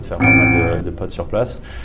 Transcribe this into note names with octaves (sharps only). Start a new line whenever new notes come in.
A1 C4 C#7 D7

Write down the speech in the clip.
te faire pas mal de, de potes sur place.